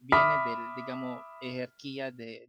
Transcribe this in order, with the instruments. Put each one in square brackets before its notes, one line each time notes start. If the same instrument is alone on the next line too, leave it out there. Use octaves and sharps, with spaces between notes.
[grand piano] E5 B5 D6 D#6 F6 B6